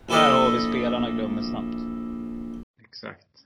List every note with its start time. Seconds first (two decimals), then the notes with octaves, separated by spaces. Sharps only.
0.09 A#1 E4 A4 D5 D#5